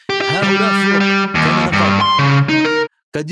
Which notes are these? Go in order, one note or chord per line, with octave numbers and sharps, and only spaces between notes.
G4
G4
G3
G3
D#2
G2
C6
C#3
D#4
A#4